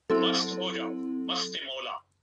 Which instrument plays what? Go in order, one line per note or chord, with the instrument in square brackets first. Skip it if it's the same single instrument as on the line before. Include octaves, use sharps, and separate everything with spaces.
[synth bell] F#3 C4 E4 A4